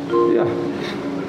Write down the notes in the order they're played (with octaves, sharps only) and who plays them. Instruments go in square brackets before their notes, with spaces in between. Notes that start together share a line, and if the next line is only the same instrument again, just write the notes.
[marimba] F4 A#4 C6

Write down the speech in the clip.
Ja.